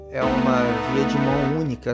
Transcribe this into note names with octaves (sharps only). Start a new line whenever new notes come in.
A3 B3 D#4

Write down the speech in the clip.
é uma via de mão única,